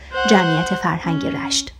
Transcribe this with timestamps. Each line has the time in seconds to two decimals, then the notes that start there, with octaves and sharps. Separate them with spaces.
0.12 C5 F#5
1.04 C#4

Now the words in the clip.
جمعیت فرهنگ رشت.